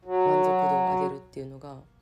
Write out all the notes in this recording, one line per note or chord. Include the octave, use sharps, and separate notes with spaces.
F#3